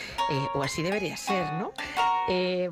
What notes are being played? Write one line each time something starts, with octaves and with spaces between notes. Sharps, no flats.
A#4 C#5
C6
G#5
D4 F#4 G#4
D4
F#4 A#4 A#5